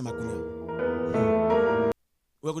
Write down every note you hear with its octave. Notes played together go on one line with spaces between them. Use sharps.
E2 A#3 A#4
E2
E2
E3
A#4
E2 B3 B4
E2
E2 A3 A4
E3
G3 A#3 A#4
A2